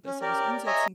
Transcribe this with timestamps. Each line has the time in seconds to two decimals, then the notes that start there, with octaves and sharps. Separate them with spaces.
0.06 C#4
0.21 G4 A#4 D5
0.66 C#5 D#5 E5 G#5 A#5